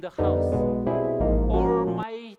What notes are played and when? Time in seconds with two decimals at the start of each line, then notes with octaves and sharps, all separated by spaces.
0.18 F2 D3 G3 B3 D#4
0.52 B1 B2 G#3 B3
0.86 B2 G3 C4 E4 G#4
1.20 A1 G#2 F3 A#3 D#4
1.54 G#2 F3 A#3 C#4 F#4
1.87 A#2 F3